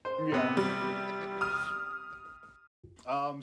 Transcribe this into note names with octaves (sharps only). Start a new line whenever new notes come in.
C5
C3 B3
G3
D#6 F6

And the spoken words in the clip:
Yeah. um.